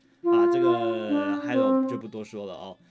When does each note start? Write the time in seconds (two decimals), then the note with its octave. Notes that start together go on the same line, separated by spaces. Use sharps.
0.24 F4
1.09 D4
1.51 C4